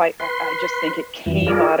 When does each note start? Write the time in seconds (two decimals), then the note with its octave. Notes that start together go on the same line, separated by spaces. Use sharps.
0.20 B4 C6
1.26 F#2 E3
1.47 F4 G#4 A#4 D5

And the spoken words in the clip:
I, I just think it came out